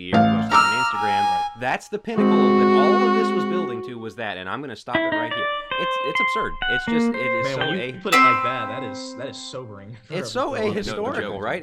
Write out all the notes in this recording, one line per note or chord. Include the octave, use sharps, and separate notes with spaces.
A1 F5
A#5 D6 E6 F6
G#5
G#3 C4 F#4
E4
D#4
D5
C5
C6
F#5
A#3
C5
G5
C4 B4 E6